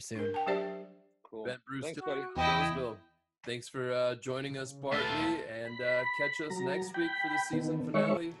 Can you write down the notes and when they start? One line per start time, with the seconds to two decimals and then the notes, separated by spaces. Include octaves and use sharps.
0.15 D4 A#4
0.34 G5 A5
0.46 F#3 D4 G4 C5 D5 E5
2.00 F#4
2.36 E2 E4 D#5 G5
4.50 C#3
4.92 D#2 A3 F4 B4 E5 A5 E6
5.65 B5
6.50 F#3 A#5
6.94 G5 B5
7.53 D#3 B3
7.94 D#3 G#3 C#5 E5 C#6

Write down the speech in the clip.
soon. Cool. Ben Bruce, Thanks, buddy. Roseville. Thanks for uh, joining us, Bartley, and uh, catch us next week for the season finale,